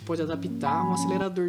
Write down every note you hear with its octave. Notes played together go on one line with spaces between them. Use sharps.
G#2
F3
C#4
A#3
G#2 G#5 B5
F3
C#4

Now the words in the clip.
pode adaptar um acelerador